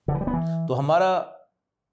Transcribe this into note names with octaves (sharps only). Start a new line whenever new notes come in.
D3
E3
G3
B3
E3